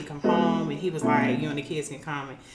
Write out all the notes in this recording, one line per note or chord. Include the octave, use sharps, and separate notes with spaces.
G#3 B3 F#4 A4 D#5
B2 A3 C#4 E4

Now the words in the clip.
to come home and he was like, You and the kids can come and